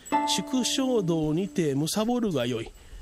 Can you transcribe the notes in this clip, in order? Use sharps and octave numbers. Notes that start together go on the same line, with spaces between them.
D4 E5 A5